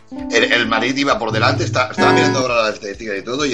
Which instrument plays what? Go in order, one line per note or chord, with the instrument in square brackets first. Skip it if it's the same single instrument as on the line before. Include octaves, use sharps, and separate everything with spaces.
[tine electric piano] C4 D4
G#2 B2
[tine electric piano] A#2 A#3 [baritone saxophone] F#3 [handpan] G#3 C#4 B4